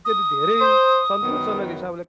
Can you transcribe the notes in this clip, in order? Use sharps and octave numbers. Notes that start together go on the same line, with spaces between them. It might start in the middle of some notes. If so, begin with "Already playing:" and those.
D#6
C5
F#2 D#3 B3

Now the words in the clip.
त्यति धेरै सन्तोषजनक हिसाबले